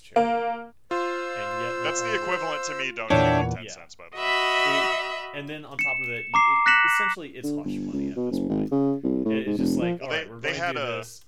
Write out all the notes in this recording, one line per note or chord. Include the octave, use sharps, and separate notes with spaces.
A#3
F4 C5 E6
E2 A#2 D4 C#5 E5 G5
F#4 D#5 E5 B5
C#7 E7
A#5 D6 C7
F#6 A#6 B6 C#7 E7 F#7
D3
G1
C#2
B2
F#1
G#1
C#3
C2
A2
G#2
F1
F3